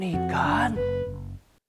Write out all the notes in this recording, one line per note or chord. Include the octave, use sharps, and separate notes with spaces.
F2 F#4
F#1 D4
F#1 B4
F#1